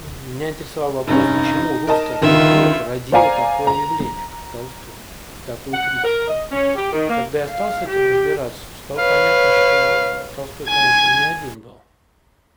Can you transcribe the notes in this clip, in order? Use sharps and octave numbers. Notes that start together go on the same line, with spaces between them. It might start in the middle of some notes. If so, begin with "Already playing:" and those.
F1 G2 C#4 D#4
A#4 D#5 A5
C#2 D3 D#3 F4 E5
C5 D5 F5 G#5 A#5
A#5
F#5
A#4
D#5
C#4
G4
D#3
A#3
F5
G4
B4 C#5 F5
G#5 G#6